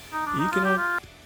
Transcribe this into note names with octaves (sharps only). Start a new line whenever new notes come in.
D#4
D4
D#4
F4
G4
F4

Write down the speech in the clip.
y que no